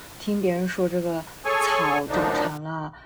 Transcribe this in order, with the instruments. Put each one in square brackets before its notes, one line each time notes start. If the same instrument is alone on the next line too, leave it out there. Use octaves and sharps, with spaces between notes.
[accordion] G#4 A4 C#5 G#5 C#6
F#2 A2 D3 F3 D4 D#4